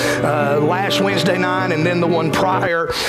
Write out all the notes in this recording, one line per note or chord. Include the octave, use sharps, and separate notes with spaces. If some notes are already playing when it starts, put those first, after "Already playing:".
Already playing: B2 D4
B2
G#3
B2
D4
B2
D4
B2
B2
G#3
D4
B2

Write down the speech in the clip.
uh, last Wednesday night and then the one prior,